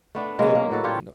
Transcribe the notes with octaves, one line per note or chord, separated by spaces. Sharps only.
A3 B3 D4
B2 F#3 G#3 A#3
A#3
A2 B3 F#4 A4
D4 F4 G4 C#5